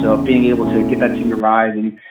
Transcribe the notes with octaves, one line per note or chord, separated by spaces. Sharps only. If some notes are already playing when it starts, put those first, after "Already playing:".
Already playing: E2 C#3 G#3 C#4
B2 A3 C#4 E4